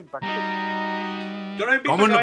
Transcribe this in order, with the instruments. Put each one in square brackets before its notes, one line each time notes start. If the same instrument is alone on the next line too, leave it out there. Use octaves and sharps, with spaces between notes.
[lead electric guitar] G3 [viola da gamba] D#4 F#4 D#5 [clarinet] A#5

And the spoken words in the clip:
impacto, güey. yo los invito ¿Cómo a que no?